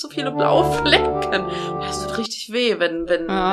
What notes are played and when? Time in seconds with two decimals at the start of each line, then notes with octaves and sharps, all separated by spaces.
0.11 D3
0.32 D3 D4
0.53 D2 E4
0.73 D2 A#4
0.93 D3 A4
1.14 D2 G4
1.34 F3
1.55 D3
1.75 D2
1.96 G3